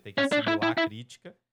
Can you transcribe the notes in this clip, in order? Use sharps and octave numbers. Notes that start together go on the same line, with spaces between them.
C#4
D4
E4
E4
E4